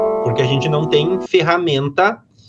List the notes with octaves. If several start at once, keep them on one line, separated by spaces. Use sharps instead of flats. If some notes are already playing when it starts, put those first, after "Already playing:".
Already playing: G3 A3 F4
B3
F#4
B3
E4